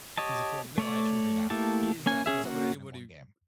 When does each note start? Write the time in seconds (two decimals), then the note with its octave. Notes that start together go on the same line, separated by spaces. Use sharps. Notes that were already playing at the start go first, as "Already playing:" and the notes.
0.18 G4 C#5 D#5 A5
0.78 A3 C#5 D5
1.50 A3 A#3 E4 G4 A5
2.06 A#3 C#4 G#5
2.26 C#4 G#4 E5
2.44 A#3 C#4 F#4